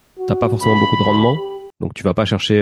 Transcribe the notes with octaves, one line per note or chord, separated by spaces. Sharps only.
F#4
C#2 B5
D2
G4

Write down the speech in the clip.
T'as pas forcément beaucoup de rendement, donc tu vas pas chercher.